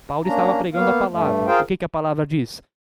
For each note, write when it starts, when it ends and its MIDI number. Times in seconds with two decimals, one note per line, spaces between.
0.25 0.60 58
0.25 0.60 61
0.25 0.60 62
0.25 0.60 82
0.74 1.04 58
0.74 1.04 59
0.74 1.04 77
1.11 1.46 43
1.11 1.46 57
1.47 1.60 65
1.47 1.60 68
1.47 1.60 70
1.47 1.60 72
1.47 1.60 77
1.47 1.60 79